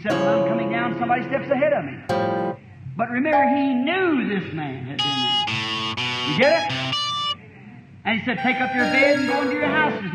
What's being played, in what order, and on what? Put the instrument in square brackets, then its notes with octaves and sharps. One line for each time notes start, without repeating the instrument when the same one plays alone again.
[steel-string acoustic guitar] C#3 F3 E4 C#5
A2 F3 G3
[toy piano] D5 E5 G#5
[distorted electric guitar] G#4
A2
B2
G#5
C3
D5
[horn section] G5
[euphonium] D4 [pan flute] D#5 [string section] A#5 F6 G#6
[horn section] A#3 B3 C#4 [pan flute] B4
[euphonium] D3 [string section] G3 A3 E4 [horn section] A#3 C4 F4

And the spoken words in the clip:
said, when I'm coming down, somebody steps ahead of me. But remember, he knew this man had been there. You get it? And he said, Take up your bed and go into your house. There's